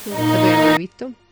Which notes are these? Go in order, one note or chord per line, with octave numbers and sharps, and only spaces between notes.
A#2 A#3 D#4